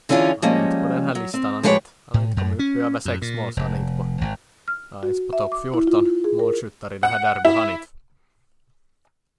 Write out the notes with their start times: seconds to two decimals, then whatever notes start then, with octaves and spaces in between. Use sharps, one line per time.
0.09 D3 E3 C#4 D4 F4 G#4
0.42 F3 G3 G#3 A#3 C#4
1.15 F#3
1.34 C4
1.63 F3 G#3 G4 B4 C#5
2.14 A2
2.37 F#2
2.59 C#4
3.05 F#2
3.22 A#2
3.57 F1
4.21 G#1
4.68 F6
5.03 F#4
5.33 E5
5.52 D6
5.74 E4
5.87 F4
6.24 G#4
6.39 A#4
7.03 F#5
7.45 E4